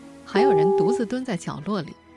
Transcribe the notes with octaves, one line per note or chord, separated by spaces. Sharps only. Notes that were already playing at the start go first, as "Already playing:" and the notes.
G4 G#5